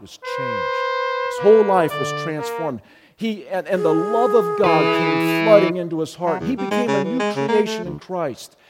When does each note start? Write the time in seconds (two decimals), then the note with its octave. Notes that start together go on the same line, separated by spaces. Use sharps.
0.24 B4 C5
1.38 A#3
1.90 D3 D5
2.38 A#3 A#4
3.76 G#4
4.64 E4 B4
6.26 F#3
6.40 E2
6.58 G3
6.71 G#3
6.88 C#3
7.04 E3
7.20 G#3
7.36 C#3
7.48 A#3
7.66 A3
7.85 D2